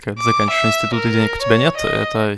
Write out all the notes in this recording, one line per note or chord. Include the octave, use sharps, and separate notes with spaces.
D6
E5
A#4
C#5
D#5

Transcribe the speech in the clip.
когда ты заканчиваешь институт и денег у тебя нет, это